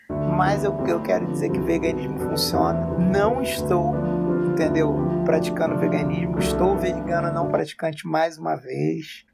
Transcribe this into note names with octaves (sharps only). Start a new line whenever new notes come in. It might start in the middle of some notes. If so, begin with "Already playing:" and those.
D2 D3 A3 D4 A4
E3 G3 B3 E4 B4
A2 G3 C4 G4 C5
D3 F3 B3
C2 B2 G3 C4
B2 G3 B3
E2 B2 B3 D4 A4
E2 B2 A3 C4 E4
D2 C3 E3
B2 B3 E4 B4
D2 D3 A3
F3 B3 D4
D3 G3 C4 F4 C5
D2 D3 G3 B3 E4
F3 C4 E4 G4
B2 A3 D4
C3 F3 A3 D4 F4
D2 C3 F3
C2 B2 A3 D4 A4
G2 E3 B3
D3 A3 D4
B2 A3 D4